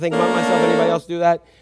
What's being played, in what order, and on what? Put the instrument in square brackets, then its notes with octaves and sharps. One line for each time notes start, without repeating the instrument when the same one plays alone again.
[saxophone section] A3 A#3 C#4 D4 A4 A#4